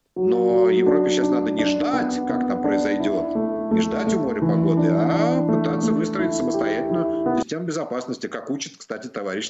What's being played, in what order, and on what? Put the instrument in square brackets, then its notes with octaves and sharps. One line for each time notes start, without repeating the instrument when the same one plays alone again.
[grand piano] F#3
F#3
D4
D4
D4
B3
B3
D4
E4
A3
A3
A3
E3
D4
D4
A3
A3
E4
G4
E4
B3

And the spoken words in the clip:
Но Европе сейчас надо не ждать, как там произойдет, не ждать у моря погоды, а пытаться выстроить самостоятельную систему безопасности, как учит, кстати, товарищ